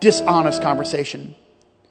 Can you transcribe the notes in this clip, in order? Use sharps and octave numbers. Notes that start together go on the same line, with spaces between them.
E2 G3 E4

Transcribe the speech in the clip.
dishonest conversation.